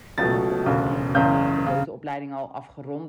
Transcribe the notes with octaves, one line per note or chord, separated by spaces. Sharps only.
C#2 B2 F#3 A3 A6
E1 D2 C#3
F#1 E2 C#3 G6
C#3